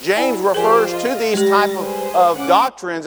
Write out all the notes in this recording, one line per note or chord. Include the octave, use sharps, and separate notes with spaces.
E4 D5 G5 G#5
F3 G4 G#4 A#4 C5 D5 G#5
F4 D#5
G3 G#3 G4 A6 A#6
G#4 B4 C5
C#4 F#5 D6